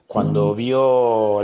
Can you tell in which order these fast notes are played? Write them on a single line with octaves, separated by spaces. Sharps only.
A3 C4 D#3 A#3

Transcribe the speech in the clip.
cuando vio